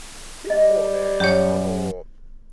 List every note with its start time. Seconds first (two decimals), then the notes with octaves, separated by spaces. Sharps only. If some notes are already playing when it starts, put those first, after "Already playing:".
0.50 G3 D#5
1.20 F#2 G4 C#5